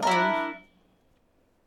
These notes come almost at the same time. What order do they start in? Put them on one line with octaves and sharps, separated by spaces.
A#4 E4 D4